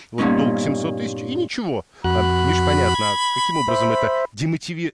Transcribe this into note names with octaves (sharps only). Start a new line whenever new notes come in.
G2 A#2 B3 C#4 D#4
F2 F#4 B5 F#6
G#6
C5 E5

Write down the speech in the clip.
вот долг 700 тысяч, и ничего. А, не очень понятно, каким образом это демотиви...